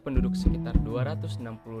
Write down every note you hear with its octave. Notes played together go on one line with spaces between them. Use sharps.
F#3
E3
D3
G#2